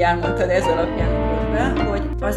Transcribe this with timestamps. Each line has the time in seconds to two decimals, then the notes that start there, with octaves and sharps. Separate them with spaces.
0.23 D4 A#4 F5
0.61 D2 E3 D#4 A#5 B5
0.90 A3 D4 D#4
1.76 G#3 F5